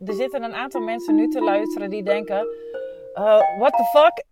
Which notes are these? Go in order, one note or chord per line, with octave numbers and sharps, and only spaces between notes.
G4
F4
D#4
F4
A#4
A#4
C5
D#5 G5
F5 A#5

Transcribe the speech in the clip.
Er zitten een aantal mensen nu te luisteren die denken: uh, What the fuck?